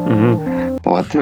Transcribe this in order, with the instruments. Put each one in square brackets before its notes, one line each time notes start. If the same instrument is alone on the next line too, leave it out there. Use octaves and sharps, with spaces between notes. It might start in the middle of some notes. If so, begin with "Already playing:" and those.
Already playing: [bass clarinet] F3 [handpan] D4
[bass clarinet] D#3
[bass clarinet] F3 [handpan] C4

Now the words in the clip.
Угу. Вот.